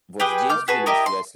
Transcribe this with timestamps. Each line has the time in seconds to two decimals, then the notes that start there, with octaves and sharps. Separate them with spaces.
0.20 G4 G#4 B4 G5
0.49 D6 F6 G6
0.68 F#4 G#4 B4 A5
0.86 E4 G4 A#4 D#5
1.06 C6